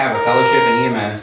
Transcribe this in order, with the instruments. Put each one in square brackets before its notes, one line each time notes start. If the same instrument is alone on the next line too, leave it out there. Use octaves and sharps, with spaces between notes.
[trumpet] A#4